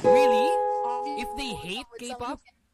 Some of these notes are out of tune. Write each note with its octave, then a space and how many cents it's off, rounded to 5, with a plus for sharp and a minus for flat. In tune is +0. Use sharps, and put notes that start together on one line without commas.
G#4 +0 B4 +30